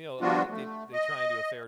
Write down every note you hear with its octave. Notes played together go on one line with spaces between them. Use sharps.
F3 G3 B3 D4 F4 F#4
A3
D#5